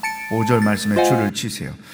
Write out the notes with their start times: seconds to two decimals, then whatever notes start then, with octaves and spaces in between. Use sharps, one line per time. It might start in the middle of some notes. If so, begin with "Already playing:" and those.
0.03 A5 A6 C#7 D7
0.62 A6
0.96 F4 C5 D#5 F5 F#5 G#5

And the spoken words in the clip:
5절 말씀에 줄을 치세요.